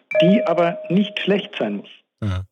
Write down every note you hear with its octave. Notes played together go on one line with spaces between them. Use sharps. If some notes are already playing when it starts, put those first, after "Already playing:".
D#5 D7